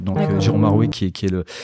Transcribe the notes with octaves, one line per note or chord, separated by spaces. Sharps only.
D#3
G2
G2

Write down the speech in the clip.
Donc Jérôme Marouet, qui est, qui est le,